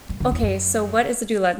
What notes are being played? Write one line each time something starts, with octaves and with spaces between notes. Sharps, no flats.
G2
D3
E2
F#2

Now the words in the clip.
okay, so what is a doula?